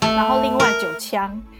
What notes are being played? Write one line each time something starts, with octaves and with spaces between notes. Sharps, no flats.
A3
A#4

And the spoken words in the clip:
然后另外九枪